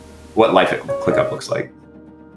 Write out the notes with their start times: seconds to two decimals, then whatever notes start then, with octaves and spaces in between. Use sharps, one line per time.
0.88 C#5
1.10 D#5